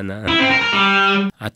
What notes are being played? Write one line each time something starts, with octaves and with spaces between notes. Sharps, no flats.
E4
C4
A#4
A#4
G3